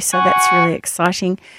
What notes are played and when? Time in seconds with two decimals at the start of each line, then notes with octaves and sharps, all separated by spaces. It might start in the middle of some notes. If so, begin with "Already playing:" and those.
0.13 F#5 G#5 C#6